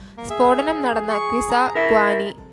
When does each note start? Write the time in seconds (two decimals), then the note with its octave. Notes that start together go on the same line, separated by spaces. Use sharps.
0.17 A#3
0.30 G#4 E5
1.10 C#6
1.50 A#5
1.75 E4 A#4 E5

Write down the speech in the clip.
സ്ഫോടനം നടന്ന ക്വിസ ക്വാനി